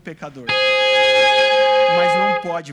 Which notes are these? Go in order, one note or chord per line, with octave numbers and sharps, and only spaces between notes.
G#4 C5 G#5